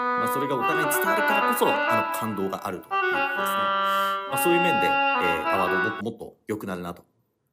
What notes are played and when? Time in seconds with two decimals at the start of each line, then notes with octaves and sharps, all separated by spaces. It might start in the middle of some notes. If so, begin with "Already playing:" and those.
Already playing: B3
0.61 G4
0.72 F#4
0.84 D4
0.95 F#4
1.06 E4
1.18 D4
1.30 C#4
1.41 B3
1.65 C#4
1.75 D4
1.88 E4
2.91 G4
3.02 F#4
3.14 C#4
3.37 G3
4.30 C#4
5.14 B3
5.22 C#4
5.45 E4
5.56 G4
5.67 F#4